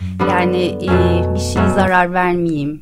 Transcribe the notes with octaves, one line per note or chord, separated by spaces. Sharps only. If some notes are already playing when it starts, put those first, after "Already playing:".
Already playing: F#2
D3 G3 B3
F2 B2 F#3 A3 C#4
F#2 B2 F#3 A3 C#4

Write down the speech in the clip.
Yani e, bir şey zarar vermeyeyim.